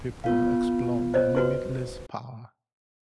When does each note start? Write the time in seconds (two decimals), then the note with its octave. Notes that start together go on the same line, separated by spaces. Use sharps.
0.24 B3 F4 F5
1.14 C5 C#5 D#5
1.35 F#4 B4 C6